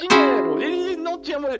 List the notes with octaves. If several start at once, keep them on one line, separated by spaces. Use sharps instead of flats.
C#4 E4 F#4 G#4 C5